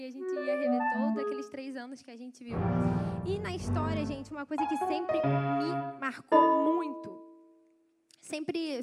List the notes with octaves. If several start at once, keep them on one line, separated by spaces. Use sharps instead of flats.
F#4
D5
D5
B3
A5
A3
G#4
G1 E2 A#2 D#3 F3 G3
F#2
G1 A3
G#5
F#4
D#5
C#3
E4 A4 D#5 B5